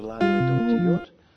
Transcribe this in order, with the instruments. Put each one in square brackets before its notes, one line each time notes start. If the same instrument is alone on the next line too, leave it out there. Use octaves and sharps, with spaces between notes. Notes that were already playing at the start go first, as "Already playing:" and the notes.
[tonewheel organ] G3 [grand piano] F4
[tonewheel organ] C3
A#3
F3